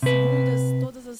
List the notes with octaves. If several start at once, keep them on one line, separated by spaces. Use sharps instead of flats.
C3 B4